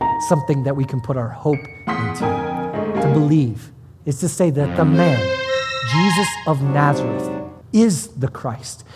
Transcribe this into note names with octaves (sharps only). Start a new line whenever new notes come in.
A#5
C#7
E2 F#5 C6 D#6 B6
F2 D3 A#4 G5 G#5 D#6
G#2 D3 G#3 A3
F#2 G3 G#3 A#3 F5 G#5
B3
F2
C5
E6 A#6
G#5 A#5 C6
G#2 C3 F#3 D4